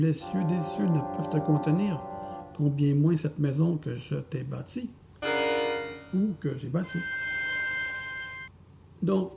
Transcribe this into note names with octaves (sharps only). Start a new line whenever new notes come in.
G2 F3 F#3 D4 F4 G4
C#3 D4 F4 A#4 F#5
C6 G6